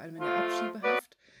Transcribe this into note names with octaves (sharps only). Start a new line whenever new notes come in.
F3 A3 F4
F#3 B3 F#4 B4 D5